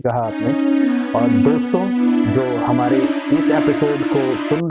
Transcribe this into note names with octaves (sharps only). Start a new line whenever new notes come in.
C#4 D#4
B3 C#4
B3
B3
D4 E4
D4 E4
C#4 D#4
D4 E4
D#4 F4
D#4 F4
D4 E4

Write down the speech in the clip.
कहा आपने। और दोस्तों, जो हमारे इस एपिसोड को सुन